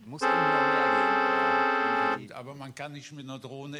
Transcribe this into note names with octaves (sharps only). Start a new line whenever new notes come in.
C4 C#4 G#4 A4 C5